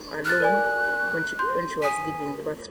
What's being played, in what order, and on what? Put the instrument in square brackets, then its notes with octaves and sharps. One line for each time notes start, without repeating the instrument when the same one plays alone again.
[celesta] F6 A6 [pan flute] F#6
[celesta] A#4 D5 G#5
C6 G6
[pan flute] G#5 [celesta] D#6 B6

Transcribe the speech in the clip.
alone when she when she was giving birth